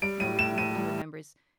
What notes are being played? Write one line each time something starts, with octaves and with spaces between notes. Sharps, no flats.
G3 D7
A2 D#7
A2 E7
A2 D#7
G3